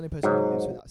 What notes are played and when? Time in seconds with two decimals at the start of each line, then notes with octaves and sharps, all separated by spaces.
0.23 G#2 F#3